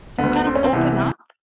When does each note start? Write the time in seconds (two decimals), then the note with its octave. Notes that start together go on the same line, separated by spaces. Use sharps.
0.18 D2 D3 B3
0.46 C4
0.55 C#4
0.64 C4
0.73 C2 C3 E3 B3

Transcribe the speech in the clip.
to kind of open up